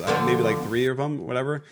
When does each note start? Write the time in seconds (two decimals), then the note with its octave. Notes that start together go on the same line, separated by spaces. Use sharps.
0.07 D3 F3 B3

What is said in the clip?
Uh, maybe like three of them, whatever.